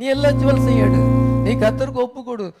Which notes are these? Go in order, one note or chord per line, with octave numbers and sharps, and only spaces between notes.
A#1 C4